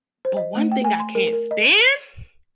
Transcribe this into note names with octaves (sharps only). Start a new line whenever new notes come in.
C5
D#5
A3
G5
G#5
C6
A#4
A#4
D#5